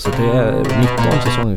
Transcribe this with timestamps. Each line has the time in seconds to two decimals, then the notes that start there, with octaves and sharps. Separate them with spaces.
0.05 C#3
0.13 C3
0.64 C#3
0.69 C3
0.83 B2
0.98 A#2
1.11 B2
1.26 B2